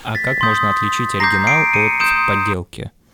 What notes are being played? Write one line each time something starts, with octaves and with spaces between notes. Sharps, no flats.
A6 B6
C6 D#6 G6
A#5 D6 G6 A#6 C7
C7 D7
C#7 D#7
C6 D#6 G6 D7 E7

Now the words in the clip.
А как можно отличить оригинал от подделки?